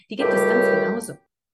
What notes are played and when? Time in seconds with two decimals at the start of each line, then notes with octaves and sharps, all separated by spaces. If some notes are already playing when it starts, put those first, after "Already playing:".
0.19 C#2 F#2 A2 G3 G4